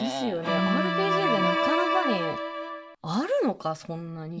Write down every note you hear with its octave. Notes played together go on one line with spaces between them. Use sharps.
E4 D5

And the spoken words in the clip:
ですよね。うん RPG でなかなかに、あるのか、そんなに。